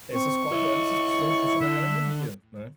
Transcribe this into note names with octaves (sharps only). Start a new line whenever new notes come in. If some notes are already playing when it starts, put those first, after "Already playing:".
C4 C#6
E4 C#5 D#5
D3 E5